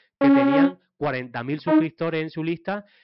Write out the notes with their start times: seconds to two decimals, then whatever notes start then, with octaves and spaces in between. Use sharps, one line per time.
0.21 C#4
1.67 D#4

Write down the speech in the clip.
que tenían 40.000 suscriptores en su lista